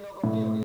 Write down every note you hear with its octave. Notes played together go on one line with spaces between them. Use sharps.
A2